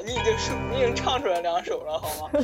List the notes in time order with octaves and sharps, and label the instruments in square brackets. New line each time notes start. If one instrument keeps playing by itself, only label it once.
[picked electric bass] E1 [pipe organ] C3 G3 [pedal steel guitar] A#4 B4 G#5